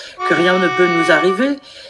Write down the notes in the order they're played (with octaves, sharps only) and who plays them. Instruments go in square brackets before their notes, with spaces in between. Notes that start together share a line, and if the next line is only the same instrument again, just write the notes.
[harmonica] F#4 D6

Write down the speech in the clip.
que rien ne peut nous arriver.